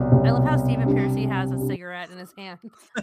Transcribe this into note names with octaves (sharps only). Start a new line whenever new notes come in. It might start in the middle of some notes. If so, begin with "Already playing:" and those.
Already playing: C2 B2 F#3
C2 B2 F#3
C3 G3 D4
G3 D4